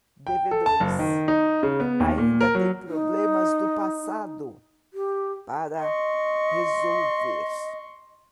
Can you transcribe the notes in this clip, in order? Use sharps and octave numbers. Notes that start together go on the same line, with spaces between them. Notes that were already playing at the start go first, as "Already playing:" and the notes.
G5
A4
A5
F#1
D#3
D#4
C#3
B3
D#2
A#2
A#4
F#3
D#4
G4
D#5 C6 C#6